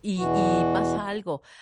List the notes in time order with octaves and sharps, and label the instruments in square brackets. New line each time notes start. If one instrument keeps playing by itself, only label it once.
[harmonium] E2 B2 E3 F#4